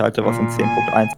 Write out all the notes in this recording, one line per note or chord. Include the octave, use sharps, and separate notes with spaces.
A#2
G#5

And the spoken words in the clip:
halte, was in 10.1